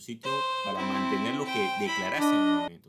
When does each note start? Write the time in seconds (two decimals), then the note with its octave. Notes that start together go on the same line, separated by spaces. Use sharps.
0.23 C5
0.77 C4 E4
1.43 C5 G5
1.87 E4 B5
2.17 D4 D#5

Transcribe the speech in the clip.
sitio para mantener lo que declaraste en un momento.